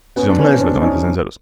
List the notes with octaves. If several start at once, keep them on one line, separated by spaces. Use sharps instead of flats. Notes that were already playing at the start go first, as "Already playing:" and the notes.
B3 C#4
D4
B3 C#4
C4 D4
C#4 D#4